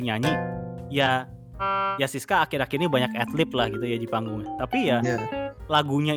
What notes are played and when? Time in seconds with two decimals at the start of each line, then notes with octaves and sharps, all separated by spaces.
0.23 B2 F3 F4
1.60 G3
2.77 A5
2.93 A3
3.08 A6
3.28 C4
3.58 G4
3.74 F4
4.08 C5
4.26 D#4
4.46 G5
4.73 F#5
4.87 A#2
5.05 F4
5.18 A4
5.32 C#4